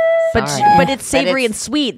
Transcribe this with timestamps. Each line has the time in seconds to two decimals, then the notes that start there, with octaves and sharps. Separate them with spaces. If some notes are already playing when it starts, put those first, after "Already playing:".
Already playing: E5
0.61 G#5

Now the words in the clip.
But Sorry. but it's But savory and sweet.